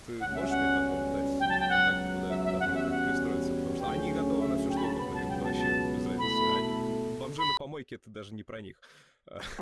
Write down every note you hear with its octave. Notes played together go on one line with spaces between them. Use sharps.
C#2 B2 G3 C#4 F#5
E5
F#5
C#2 B2 F#3 G5
A5
G5
F#5
E5
E5
E2 B2 G3 C#4 F#5
E5
F#5
D2 C#3 F#3 C#4 G5
E5
G5
B5
A5
C#2 B2 F#3 B3 B5
A5
G5
A5
A5
B2 A3 E4 A4 B5
B5